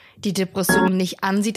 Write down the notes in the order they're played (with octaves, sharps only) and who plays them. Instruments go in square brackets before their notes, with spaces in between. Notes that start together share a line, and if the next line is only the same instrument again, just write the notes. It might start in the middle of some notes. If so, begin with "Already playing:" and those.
[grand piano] F#3 A3 C#4 G#6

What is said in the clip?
die Depression nicht ansieht.